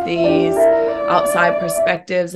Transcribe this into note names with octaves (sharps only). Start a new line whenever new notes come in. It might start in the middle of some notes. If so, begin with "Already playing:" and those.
Already playing: F4 F5
E5
D4 G4 D5
E4 A#4 E5
D5
E5